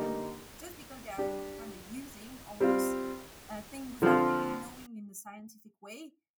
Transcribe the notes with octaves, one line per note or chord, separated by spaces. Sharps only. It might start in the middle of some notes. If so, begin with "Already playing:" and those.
Already playing: D3 G3 A#3 D#4 G4
G3 D4 G4
G3 C4 F4
D3 F3 C4 F4